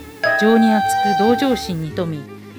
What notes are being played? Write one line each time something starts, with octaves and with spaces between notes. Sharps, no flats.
D#5 E5 G5 G#6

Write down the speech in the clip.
情に厚く同情心に富み